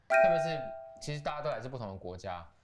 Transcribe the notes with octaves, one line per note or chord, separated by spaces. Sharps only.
E5 G5 F6 G6 A#6 D#7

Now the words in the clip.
特别是其实大家都来自不同的国家，